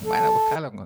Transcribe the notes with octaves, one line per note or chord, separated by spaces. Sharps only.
A4